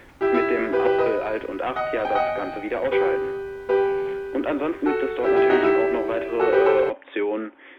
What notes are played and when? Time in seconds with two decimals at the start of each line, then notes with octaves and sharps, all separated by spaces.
0.21 E4 G4
0.34 E4
0.72 G4 B4
0.85 G4 B4
0.98 B4 D#5
1.76 D#5 F#5
2.05 G5
2.15 D#5 F#5
2.91 G4 B4
3.69 G4 B4
4.86 F#4 A4
5.23 E4 G4
5.37 E4 G4
5.49 D#4 F#4
5.63 E4 G4
6.40 F#4 A4
6.52 G4 B4
6.66 A4 C5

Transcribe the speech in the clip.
mit dem Apfel, Alt und 8 ja das Ganze wieder ausschalten. Und ansonsten gibt es dort natürlich auch noch weitere äh, Optionen,